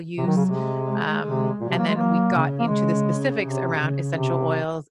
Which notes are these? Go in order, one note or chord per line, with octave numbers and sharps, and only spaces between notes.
C3 F#3
D#3
C#3
C3
G#3
C3
A#2 F#3
C3
A#3
G#3
F#3 A#3
C#3
A#3
C#3 G#3
C3
C#3
C3